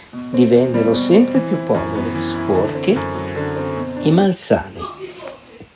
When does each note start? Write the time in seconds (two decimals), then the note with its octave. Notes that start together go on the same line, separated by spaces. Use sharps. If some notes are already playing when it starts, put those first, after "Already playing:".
0.13 B2
0.34 C4
0.54 E2
0.74 G3
0.93 B2
1.14 C4
1.35 E3
1.54 E4
1.74 F#2
1.95 B3
2.14 E3
2.35 E4
2.55 D3
2.75 C4
2.96 F#2
3.15 F#3
3.35 D3
3.56 C4
3.76 B2
3.96 D4